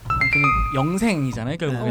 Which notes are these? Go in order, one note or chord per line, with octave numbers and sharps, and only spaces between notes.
E6
C7
D7
D#6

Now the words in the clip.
아니 근데 영생이잖아요 결국에.